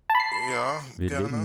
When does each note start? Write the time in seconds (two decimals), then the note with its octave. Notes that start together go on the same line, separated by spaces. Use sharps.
0.10 A5
0.15 B5
0.20 C7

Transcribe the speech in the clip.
Ja, Wir legen gerne.